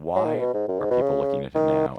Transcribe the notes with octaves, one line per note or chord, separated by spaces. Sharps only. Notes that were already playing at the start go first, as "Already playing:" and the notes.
F#3
D#3
G#2
B2
G#2
F#2
G#2
B2
C#3
D#3